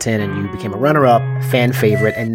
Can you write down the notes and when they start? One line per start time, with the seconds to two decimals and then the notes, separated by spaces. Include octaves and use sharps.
0.19 D3 F3 G4
0.44 F#3 F#4
1.01 C3 G#4
1.90 E5